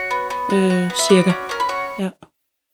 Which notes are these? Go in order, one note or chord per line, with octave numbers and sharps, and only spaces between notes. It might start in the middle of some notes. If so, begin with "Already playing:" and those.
Already playing: F#4 C#5
B3
B3
F#4
F#4
B3
E5
F#4 D5
C#4
C#4 A#4
B4
F#4 C#5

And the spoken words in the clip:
øh, cirka. Ja.